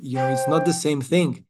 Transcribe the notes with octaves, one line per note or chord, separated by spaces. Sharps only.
C5 G5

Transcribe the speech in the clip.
You know, it's not the same thing.